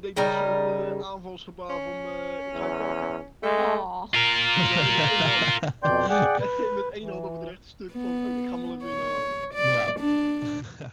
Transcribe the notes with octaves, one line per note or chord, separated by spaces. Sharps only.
C#3 G3 D#4 A#4
C#4
E2
G#3 A3
F4 A#4
F2 B2 D5 G5 C6 G6
G#4 D5 F#5 G5
B4
E3
B3
C#5
D5
D4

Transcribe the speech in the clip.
deed hij een soort eh, aanvalsgebaar van eh, ik ga je pakken. Oh, Dus hij reed met één hand. Hij reed met één hand op het rechte stuk van oh ik ga hem wel even inhalen. Ja.